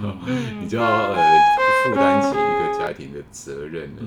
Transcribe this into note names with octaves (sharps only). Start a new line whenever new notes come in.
F4
G#5
C5
C#4
G#4